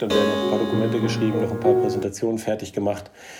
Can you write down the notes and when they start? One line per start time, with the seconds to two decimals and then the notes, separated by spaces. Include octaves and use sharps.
0.10 G#3 A#3 C#4
0.41 F#4
0.72 A#2
1.03 A#2
1.33 A#3
1.64 F#4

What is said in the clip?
Dann werden noch ein paar Dokumente geschrieben, noch ein paar Präsentationen fertig gemacht,